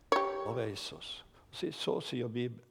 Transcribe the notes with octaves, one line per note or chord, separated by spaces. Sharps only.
G4 C#5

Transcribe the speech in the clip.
og reise oss. Så sier Bibelen.